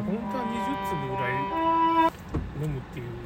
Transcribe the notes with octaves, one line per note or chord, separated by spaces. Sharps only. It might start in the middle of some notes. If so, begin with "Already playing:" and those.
Already playing: G#3
G3
G3
E4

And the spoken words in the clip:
本当は20粒ぐらい飲 むっていう